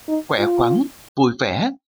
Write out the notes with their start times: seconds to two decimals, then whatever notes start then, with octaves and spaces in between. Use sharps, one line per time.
0.08 D#4
0.39 F4